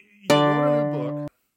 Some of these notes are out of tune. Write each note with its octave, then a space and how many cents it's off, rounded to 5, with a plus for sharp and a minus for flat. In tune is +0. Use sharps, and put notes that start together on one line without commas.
D3 +5 D5 +0